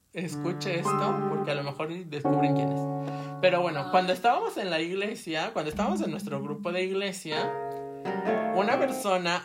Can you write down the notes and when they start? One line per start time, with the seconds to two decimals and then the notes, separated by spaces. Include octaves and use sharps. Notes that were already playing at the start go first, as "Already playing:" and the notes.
0.30 D3
0.85 G3 G#3 G4 C6 D#6 E6
2.24 D3 C#4 F#4
5.72 G3 G#3
7.32 C#3 A#4
8.05 F#3 G3 A#4
8.25 D#3 A3 F4 C#5
8.70 C4 F#4